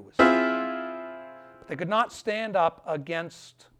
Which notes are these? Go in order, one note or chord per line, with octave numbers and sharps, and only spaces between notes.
C4 E4 F4 G#4 E5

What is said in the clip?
with Stephen. But they could not stand up against